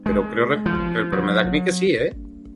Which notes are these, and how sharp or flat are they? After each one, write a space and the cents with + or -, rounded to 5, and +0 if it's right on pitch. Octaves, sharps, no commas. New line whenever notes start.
G#3 +30
F3 -25
F#3 -35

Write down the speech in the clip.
Pero creo, re- pero, pero me da a mí que sí, ¿eh?